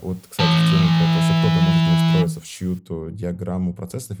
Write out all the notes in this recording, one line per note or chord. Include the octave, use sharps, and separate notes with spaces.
E3 A5